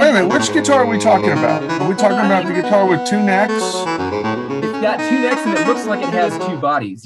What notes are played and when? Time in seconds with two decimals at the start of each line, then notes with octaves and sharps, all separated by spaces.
0.21 C#3
0.29 B2
0.38 A2
0.47 G#2
1.22 G#2
1.35 D#3
1.48 D#3
1.60 C#3
1.69 E3
1.79 F#3
1.98 B3
2.09 B3
2.22 C#4
2.44 E4
2.49 C#4
2.53 D#4
2.63 B3
3.48 A3
3.61 F#3
3.73 F#3
3.85 E3
3.98 F#2
4.11 G#2
4.23 A2
4.36 B2
4.49 C#3
4.61 A3
4.73 C#4
4.86 B3
4.98 D#4
5.30 C#4
5.36 D#4
5.46 E4
5.55 D#4
5.64 C#4
5.74 B3
5.83 A3
5.93 B3
6.02 C#4
6.12 A3
6.21 G#3
6.30 E3
6.39 F#3